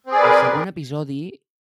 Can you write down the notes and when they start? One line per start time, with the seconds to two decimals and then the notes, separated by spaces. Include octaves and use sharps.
0.07 C4
0.11 G#4
0.15 D5
0.19 B4
0.23 A#4